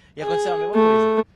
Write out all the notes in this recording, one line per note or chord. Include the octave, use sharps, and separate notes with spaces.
G#4
A3